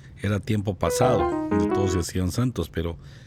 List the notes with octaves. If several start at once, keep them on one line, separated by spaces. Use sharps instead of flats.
B4
D2 B4 E5 G5
F4 G5 C6
D#4
G#3 D#4
E4 F#4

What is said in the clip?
era tiempo pasado, de todos se hacían santos, pero